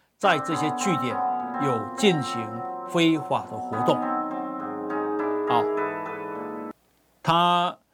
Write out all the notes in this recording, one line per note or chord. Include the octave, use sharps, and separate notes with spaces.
D3 C4 D4
D3 B3 C#4
D3 C4
F#3 B3 C#4
A#2
C4
A#2
F#3 C4
F#3
F#3
F#3
F#3
B2
D#3 B3 C#4
F#3 C4
F#3 C4
G#2
G#2 C#4 D#4
G#2 D4 E4
E3 G#4 A#4
G#2 A4 B4
G#2 A4 B4
A#2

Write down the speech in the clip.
在这些据点有进行非法的活动。好，他